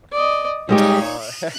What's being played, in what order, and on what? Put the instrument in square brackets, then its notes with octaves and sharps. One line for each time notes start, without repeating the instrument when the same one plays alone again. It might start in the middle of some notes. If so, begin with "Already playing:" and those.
[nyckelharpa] D5 D#5
[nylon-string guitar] G3 G#3 G4 [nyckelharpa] D#4 C#5